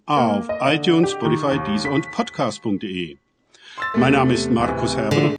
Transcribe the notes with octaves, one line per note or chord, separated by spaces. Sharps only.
A#3
D#5
D3
G4
D#3
D#2
B6
C6 E6 A6
E2 C3 A3
D1 C3 E3
C3
D3 G#3 A3